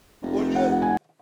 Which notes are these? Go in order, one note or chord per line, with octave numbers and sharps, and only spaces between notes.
F1
F#5
G#5